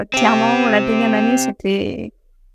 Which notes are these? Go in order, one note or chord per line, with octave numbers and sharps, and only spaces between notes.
C4 G4